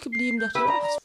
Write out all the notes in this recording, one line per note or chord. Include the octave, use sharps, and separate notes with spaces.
C7
G6
E4 G4 B4 E6
D4 A#5
A#5